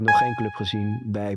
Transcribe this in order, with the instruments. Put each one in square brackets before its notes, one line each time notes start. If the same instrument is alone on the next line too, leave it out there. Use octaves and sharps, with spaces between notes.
[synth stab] G#5